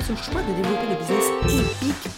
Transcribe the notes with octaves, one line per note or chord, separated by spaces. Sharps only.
D4 A4
D#2 A#3 F4 G#4
C4 G4 A4 A#4 F#5 C#6
A#1 D#2 F3 E6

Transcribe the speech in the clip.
ce choix de développer le business épique